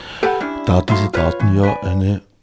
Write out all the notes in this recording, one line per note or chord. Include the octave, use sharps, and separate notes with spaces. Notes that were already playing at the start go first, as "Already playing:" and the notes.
G4 A4 B4 F#5
G3 C#4 D4 E4
A2 F#3 E5 F5 C6
F4 B4 C#5 F5
E3 C#4
B4 D5 G#5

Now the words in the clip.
Da diese Daten ja eine